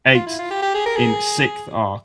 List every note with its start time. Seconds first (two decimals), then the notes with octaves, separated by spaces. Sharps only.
0.15 F4
0.27 E4
0.39 F4
0.51 G4
0.62 G4
0.74 G#4
0.86 A#4
0.97 G#4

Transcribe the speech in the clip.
eight. In sixth are